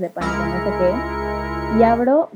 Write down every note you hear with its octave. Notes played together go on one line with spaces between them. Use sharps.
C#2 G#3 E4 A#4 C#7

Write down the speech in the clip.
de pánico, no sé qué y abro